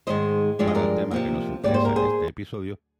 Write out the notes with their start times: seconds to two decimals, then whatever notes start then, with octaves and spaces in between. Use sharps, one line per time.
0.07 G#2 D#3 G#3 C5 D#5
0.59 G2 F3 G#3 D5
0.68 D#5
0.75 A#4 D5
1.11 C3 F3 A#3
1.64 G#2 G3 A#3 D5
1.74 C5
1.85 A#4
1.96 G#4 C5